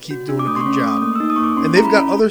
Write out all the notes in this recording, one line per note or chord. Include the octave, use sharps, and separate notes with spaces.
F#4
D4
D6
A3 D#6
C6
C#6
C#4
D6
A3 D#6
A#3 D#6
D#4 E6
D#6
A#3 C#6
D6
C#4 C6
E4 A#5
B5
C#4